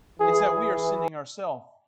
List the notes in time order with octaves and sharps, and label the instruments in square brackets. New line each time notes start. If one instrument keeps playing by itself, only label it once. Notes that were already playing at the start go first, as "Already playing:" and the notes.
[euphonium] E3 [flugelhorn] G#4